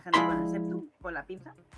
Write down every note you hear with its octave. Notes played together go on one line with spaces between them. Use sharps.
F3 G#3 E4 D5 B5 C6